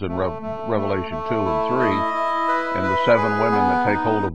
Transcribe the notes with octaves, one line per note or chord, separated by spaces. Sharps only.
A3
A3
A3
A3
E4
D#5
E4
B4
B4
G#4
B3
D#4